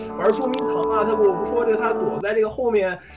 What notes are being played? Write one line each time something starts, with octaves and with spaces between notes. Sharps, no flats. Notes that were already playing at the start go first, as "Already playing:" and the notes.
Already playing: F#2 A3
D3
A3
B3 A4
E3 C#5
E3 E4
E3 C#4
G3 D4
A2
F#4
A2
E4
A2
A3 D4
F#3 D4